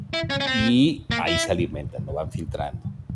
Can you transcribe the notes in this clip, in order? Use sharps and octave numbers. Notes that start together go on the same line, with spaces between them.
E4
C#4
C#4
C4
A#3
E4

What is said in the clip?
y ahí se alimentan, lo van filtrando.